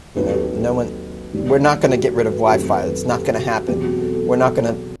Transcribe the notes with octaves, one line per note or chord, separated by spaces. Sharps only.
D#2 D#3 F#3 C4 B4
A4
G4
A4
D#2 D#3 G3
F#4
G4
A4
B4
F#4
F#2 D#3 A3 C4 G4
B4
A4
A4
G4
F#4
G4
E2 B2 F#3 C4 G4
F#4
A4
A4